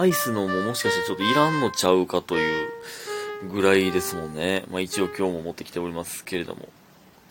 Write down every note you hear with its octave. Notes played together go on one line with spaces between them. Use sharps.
D5
D5
A#4
C5
A#4
G#4
G4
G#4